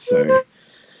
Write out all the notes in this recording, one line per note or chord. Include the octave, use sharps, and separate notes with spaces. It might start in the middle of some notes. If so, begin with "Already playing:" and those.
B4
C5